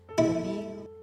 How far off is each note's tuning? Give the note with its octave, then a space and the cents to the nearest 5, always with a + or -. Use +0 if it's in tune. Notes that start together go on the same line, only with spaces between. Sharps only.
E4 -15